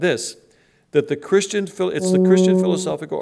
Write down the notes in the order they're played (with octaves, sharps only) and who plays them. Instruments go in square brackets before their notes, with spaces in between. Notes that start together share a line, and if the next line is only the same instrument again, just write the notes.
[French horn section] F#3